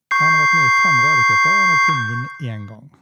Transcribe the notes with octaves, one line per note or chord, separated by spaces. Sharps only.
C#6 G6 C7